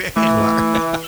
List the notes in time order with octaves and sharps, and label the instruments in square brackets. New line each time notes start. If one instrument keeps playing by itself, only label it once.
[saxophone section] E3 [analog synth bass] A3